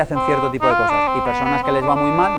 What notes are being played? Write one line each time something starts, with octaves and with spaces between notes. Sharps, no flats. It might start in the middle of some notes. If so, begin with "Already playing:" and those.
C4
D#4
F4
D4
C4
B3
B3
C4
D4
C4
D4